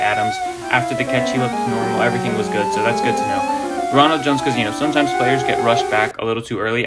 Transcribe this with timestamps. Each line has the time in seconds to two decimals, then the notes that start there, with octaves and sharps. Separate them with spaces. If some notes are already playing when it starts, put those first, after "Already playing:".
Already playing: F#4 F#5
0.46 F4
0.61 E4 G5
0.77 E4 F5
0.92 E5
0.98 C#4
1.06 C4 E5
1.17 B3
1.21 C4
1.37 A#3 F#5
1.52 G#3 G#5
1.67 G3 G5
1.82 F#3
1.97 F#3
2.12 F#3
2.27 G#3 F#5
2.37 G5
2.47 G#5
2.58 G3 A5
2.73 G#3
2.87 A3 G#5
3.03 C4
3.18 C4
3.33 C#4
3.48 D4 A5
3.58 G#5
3.63 F4
3.69 G5
3.78 F#4 F5
3.94 E4 F#5
4.04 F#5
4.08 G5
4.19 F#5
4.29 A5
4.38 E4 G#5
4.54 D4 F#5
4.68 E4 G5
4.82 F4 F#5
4.94 F4 F5
5.06 F#5
5.14 G4
5.28 G#4 F5
5.39 F#5
5.43 G4 F5
5.56 G#4 F#5
5.65 G4 F5
5.79 F#4 G5
5.88 G4 F#5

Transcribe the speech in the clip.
Adams. After the catch, he looked normal. Everything was good, so that's good to know. Ronald Jones, because you know sometimes players get rushed back a little too early.